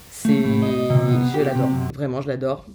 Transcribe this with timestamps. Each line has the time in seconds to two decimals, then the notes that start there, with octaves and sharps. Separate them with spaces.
0.25 A3
0.44 A2
0.62 D#5
0.90 C3
1.07 B3
1.34 G4
1.55 C3
1.73 F#2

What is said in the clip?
C'est, je l'adore. Vraiment, je l'adore.